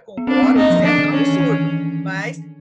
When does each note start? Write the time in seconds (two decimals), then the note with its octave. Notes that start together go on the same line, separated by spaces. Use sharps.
0.17 B3
0.27 C4 D4
0.43 B3
0.56 A#3 D#4
0.70 F3
0.79 D#3
0.84 E3 D4
0.98 D#3
1.12 C#4